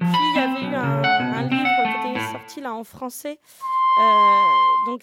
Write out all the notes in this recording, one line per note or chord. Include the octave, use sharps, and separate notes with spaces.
F3
B5
C4
B1
C#3
F#5
B2
C3
C4
F#5
A3
A2
C6